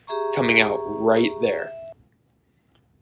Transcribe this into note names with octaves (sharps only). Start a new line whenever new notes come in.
G4 G#4 E5 A#5 C#6
E5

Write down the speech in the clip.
coming out right there.